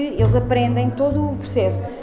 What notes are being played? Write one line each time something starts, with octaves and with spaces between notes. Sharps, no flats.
A2
G2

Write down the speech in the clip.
eles aprendem todo o processo,